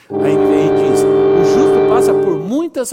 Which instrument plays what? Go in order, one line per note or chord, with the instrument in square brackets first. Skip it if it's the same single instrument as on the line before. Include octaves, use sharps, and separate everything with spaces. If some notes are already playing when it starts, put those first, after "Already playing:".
[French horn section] G#2 D3 F#4 G4